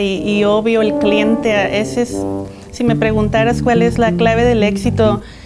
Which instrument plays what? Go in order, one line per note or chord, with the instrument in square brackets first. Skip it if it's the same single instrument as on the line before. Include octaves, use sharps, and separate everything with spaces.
[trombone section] F2 C3 D#3 E3 G#3
D#3 C#4 D4
F#2 C3
G2
[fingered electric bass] D3
F1
C#3
D2
F3
E1
F3
A1
B1
G3
G1
A#2